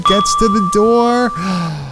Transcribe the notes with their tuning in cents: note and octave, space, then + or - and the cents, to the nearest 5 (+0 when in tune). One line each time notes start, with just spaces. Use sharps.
D6 -5